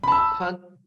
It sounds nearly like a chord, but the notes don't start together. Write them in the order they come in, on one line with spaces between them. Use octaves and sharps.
B5 A5 E6